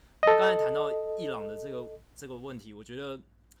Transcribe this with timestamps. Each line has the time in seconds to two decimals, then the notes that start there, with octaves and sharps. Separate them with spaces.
0.23 A4 D#5